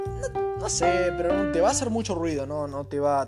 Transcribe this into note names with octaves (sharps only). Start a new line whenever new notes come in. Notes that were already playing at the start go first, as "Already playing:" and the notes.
Already playing: G4
G4
F4 F5
D4 D5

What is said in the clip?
No, sé, pero no, te va a hacer mucho ruido, no, no te va.